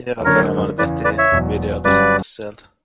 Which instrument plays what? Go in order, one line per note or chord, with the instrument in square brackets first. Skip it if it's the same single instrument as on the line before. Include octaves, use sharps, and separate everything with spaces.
[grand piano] F#2 D3 A#3 [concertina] A#4 C#5
[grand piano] E2 C#3 E3 [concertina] B4 D5
[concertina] B4 D5
C#5 E5
[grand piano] E1 E2 B2 F#3
[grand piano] G1 G2 F#3 C#4 G4 [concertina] B4 D5